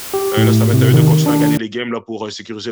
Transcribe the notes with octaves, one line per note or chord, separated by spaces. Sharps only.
G4
A2
C3
D#3
D4